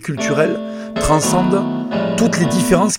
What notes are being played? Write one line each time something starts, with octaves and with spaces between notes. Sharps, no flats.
C3 A3 D4
C4 D4 G#4 A4 C5 E5
D#3 E3 F#3 A3 B3 C4
F2 A2 E3 F3 G3 G#3
A#2 A3 B3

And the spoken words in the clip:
culturels, transcende toutes les différences